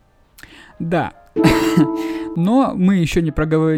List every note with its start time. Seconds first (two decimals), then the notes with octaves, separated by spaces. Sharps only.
1.36 D#4 E4 A4